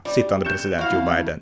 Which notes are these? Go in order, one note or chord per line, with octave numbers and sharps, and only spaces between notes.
G3 D5
G4
G6 C#7 E7
E4 F#4 F5
F2